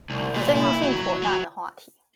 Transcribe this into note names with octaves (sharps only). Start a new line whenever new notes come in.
C2
A#2
E4
F#3
F#3